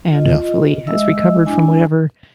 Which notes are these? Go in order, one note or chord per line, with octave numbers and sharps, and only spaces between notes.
F4 D#5
G#3 D#5 E5 E6
D4 E4 G#5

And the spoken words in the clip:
and Yeah. hopefully has recovered from whatever